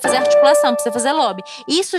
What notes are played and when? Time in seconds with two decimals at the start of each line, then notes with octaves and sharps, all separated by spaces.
0.04 D5 A5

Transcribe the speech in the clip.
fazer articulação, precisa fazer lobby. Isso